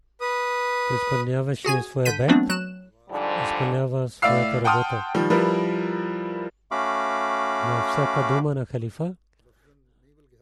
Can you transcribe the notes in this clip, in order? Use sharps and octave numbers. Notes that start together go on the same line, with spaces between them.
B4 D#6
F#4 G#4 G#5 G#6
D3 G6 B6 D#7
E3 F#3 A3 B3 C4 D4
F#3 F#6 E7
G#2 D3 F3 G3
A2 D5 E5 F5 E6 C7
F#5 G5 A5 C6 D#6 F6
D#3 F3 G3
F3 G3 E4 A#4 B4
A3 C#4 F#4 F5 B5 D6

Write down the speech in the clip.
Той изпълняваше своя бед, изпълнява своята работа. На всяка дума на халифа